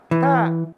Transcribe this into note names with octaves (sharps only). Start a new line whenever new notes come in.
E3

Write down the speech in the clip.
ถ้า